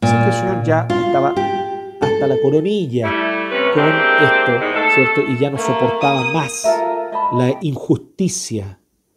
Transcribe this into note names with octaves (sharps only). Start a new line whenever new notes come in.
A#2
F4
G4
A4
G3 A3 E4
C3 C#4 B4
G#3 A#3 C4 D4 E4 G4
E2 G#2 D#4
A3 A4
A3 A#3
A#3 D#6
F4 A4 A#4 E5
D#5 A5 B5
G4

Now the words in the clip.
Así que el Señor ya estaba hasta la coronilla con esto, ¿cierto? Y ya no soportaba más la injusticia,